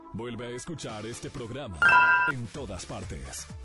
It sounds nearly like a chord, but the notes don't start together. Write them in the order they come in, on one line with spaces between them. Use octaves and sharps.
F6 G6 E7 B5